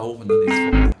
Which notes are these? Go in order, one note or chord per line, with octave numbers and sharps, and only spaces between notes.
A4
C4 A#5
G#1 C4 C#4 A#5